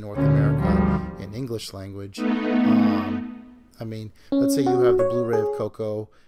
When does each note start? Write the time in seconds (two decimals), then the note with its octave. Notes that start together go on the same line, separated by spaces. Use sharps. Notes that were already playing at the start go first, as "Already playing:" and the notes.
0.13 D2 A#2 D3 C#4
0.60 G#1 D2 G#2 F3 G3
2.16 A3 B3 D#4
4.32 C#4
4.66 F#4
4.99 C#5
5.33 G#4